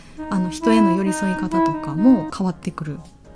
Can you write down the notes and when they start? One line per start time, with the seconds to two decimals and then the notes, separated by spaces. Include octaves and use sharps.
0.18 D#4
0.62 E4
1.06 D#4
1.51 E4
1.73 D#4
1.96 D#4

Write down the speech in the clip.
あの人への寄り添い方とかも変わってくる。